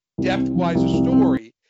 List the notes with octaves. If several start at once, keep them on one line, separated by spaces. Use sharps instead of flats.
C2
C4
F3
C2
C2
C4